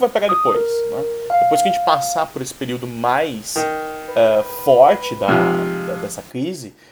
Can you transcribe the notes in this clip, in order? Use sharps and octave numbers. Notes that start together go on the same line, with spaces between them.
D#6
A#4
F5
D#3
B4
G#2 C3 F3